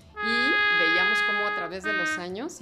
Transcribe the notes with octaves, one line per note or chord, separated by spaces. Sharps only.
G#4
D#4